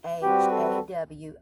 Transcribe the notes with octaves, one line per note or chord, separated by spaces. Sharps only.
G3 C4 F#4 G4 B4
A4